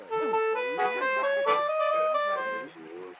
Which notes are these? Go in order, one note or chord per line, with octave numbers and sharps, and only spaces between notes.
A4
A4
B4
F#4 G#4 B4
C5
C#5
A4 B4 D5
D#5
D5
D#5
D5
C5